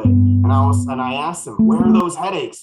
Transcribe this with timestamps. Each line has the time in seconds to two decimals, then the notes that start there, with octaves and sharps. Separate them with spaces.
0.05 G2 B3
1.59 A3
1.80 B3
1.85 A3